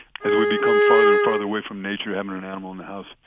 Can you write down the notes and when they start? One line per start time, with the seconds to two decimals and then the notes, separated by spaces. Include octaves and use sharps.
0.24 G#4
0.62 G#4